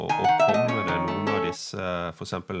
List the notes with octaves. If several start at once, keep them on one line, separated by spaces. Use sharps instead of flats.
D#3 G#5
D#3 F#5
E5
A3
D#5
C#4 C#5
D#3
A3
C#4 A4